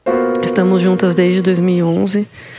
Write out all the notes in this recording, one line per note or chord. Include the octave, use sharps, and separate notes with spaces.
A#3 B3 F4 F#4 C5